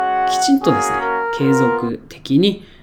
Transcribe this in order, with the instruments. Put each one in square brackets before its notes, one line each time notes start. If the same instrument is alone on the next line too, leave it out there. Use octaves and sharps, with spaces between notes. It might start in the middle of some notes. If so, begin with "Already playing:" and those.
Already playing: [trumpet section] G#3 C#4 F#4 F#5
A#3 C#4 F#4 G#4
A#4
B3 F4 A#4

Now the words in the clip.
きちんとですね継続的に